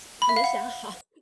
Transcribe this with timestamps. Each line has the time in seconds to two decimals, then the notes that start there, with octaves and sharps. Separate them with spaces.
0.22 B5
0.29 E5
0.36 F5
0.44 F#5